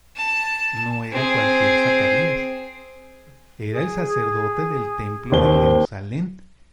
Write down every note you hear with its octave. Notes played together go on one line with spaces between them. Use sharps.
A5
C4 G#4
G#4
D#2 C5 G7